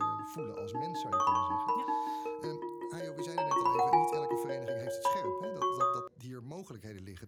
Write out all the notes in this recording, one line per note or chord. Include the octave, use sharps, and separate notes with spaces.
D#4 D#6
D#4
A#4
A#4
D#4
D#4
C#5 D#6
C#6
B5
D#4 C#6
D#4
A#4 B5
D#4
D#4
A#4
F4
F4
F4
C#5
F4
C#5 A#5
C#6
F4
B5
A#4 F#5
F4 G#5
A#4
F4
C#5
C#5
C#5
C#5 B5
F#4
C#5
F#4 C#6
C#5 D#6